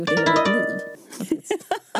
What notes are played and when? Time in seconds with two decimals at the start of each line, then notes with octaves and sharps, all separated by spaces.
0.07 D5
0.17 A#4
0.26 E4
0.36 D#5
0.45 D5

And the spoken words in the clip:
gjort i hela mitt liv.